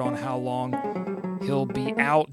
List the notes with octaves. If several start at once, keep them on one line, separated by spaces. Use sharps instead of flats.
D4
C#4
G#3
F#3
G3
G3
F#3
G3
G3
G#3
A3
A#3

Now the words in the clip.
on how long he'll be out.